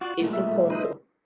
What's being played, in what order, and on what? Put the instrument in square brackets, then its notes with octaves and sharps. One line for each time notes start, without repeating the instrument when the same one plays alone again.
[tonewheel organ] F4 D5 [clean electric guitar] F#4
[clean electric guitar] B1 A#2 G#3 [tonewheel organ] A3
[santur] E5
[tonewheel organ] D#4 B4 [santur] C5 D#5